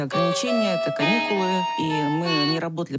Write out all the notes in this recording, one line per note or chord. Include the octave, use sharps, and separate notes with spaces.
G4 C#5
E5
D#4 G#4
A#5
A4
F#4 F#6